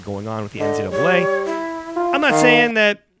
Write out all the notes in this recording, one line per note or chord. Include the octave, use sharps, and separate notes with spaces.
D3 D#5
G3 C#5
E4
F4
D#3 F5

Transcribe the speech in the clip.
going on with the NCAA. I'm not saying that